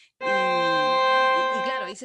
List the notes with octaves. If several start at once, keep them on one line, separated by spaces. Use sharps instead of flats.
C5 G5